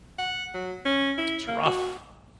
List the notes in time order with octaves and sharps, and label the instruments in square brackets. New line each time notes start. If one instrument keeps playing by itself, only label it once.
[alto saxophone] F#5
F#3
C#4
E4
A#3
F#4